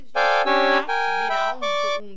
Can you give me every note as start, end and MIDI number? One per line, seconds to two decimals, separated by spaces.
0.16 0.42 69
0.16 0.42 72
0.16 0.42 74
0.16 0.42 77
0.16 0.42 79
0.16 0.42 80
0.46 0.78 61
0.46 0.78 62
0.46 0.78 67
0.46 0.78 73
0.46 0.78 80
0.46 0.78 88
0.88 1.27 70
0.88 1.27 79
0.88 1.27 80
1.30 1.50 76
1.30 1.50 79
1.30 1.50 83
1.62 1.96 74
1.62 1.96 85
1.62 1.96 86